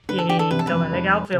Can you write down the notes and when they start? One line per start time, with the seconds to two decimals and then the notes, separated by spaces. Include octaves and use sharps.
0.09 D3 B4
0.19 A4
0.29 D4 G4
0.39 A4
0.51 C3 B4
0.59 A4
0.67 F2 B4
0.92 F1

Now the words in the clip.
E então é legal ver é.